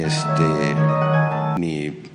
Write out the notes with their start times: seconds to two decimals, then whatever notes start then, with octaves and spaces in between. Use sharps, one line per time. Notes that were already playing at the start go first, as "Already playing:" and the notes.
0.03 D#3 F#5
0.16 E5
0.22 A3
0.28 C#5
0.40 D#3
0.58 A3
0.77 D#3 C#5
0.88 D#5
0.95 A3
1.01 F#5
1.13 D#3 G#5
1.31 A3 A5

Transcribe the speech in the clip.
este, ni,